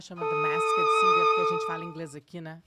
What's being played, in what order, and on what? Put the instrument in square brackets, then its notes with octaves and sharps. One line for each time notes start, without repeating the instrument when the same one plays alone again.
[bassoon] A4 [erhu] D#6